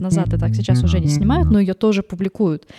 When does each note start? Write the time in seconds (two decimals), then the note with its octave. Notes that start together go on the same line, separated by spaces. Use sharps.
0.12 E3
0.25 A1
0.44 A2
0.69 B2
0.82 E2
1.04 D3
1.21 D2
1.40 D#2